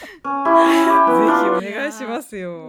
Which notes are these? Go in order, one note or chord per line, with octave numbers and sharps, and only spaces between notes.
C#4
E4 G4
C#4
E4 G4
B3
D4 F4